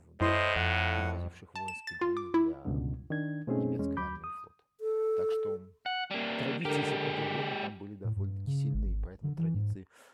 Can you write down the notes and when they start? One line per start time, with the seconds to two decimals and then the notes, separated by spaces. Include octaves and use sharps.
0.21 F#2 A2 E4 C5 D#5 C6
0.56 F2 F#5
1.55 A5
1.68 E7
1.87 A6
2.01 F4
2.17 D6
2.34 E4
2.65 C#2 G2 B2 D3
3.10 D#3 D4 G#6
3.47 B2 A3 C4 C#4 D#4 G#4
3.79 E2 G#3 C#4
3.97 D2 F#3 B5 D6 G6
4.24 D#6
4.81 A4
5.86 F#5
6.11 G3 A#3
6.65 D3 G#3 G4 A#4
8.04 A2
8.16 G2
8.47 C#3
8.74 G#1
9.23 D3
9.38 E3
9.55 G#2